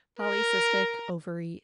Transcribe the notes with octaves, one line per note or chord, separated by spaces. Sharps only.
A#4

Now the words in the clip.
polycystic ovary